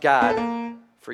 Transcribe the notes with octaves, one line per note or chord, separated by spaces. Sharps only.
B3
A4
A#3